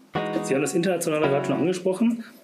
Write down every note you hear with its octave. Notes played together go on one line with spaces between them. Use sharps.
E3 G#3 B3 D#4 F#4
C#3 F#3 C#4 E4 F#4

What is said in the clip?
Sie haben das Internationale gerade schon angesprochen.